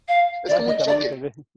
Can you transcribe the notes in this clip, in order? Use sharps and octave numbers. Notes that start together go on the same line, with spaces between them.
F5
D5
D#5
D5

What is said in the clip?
Es como un choque.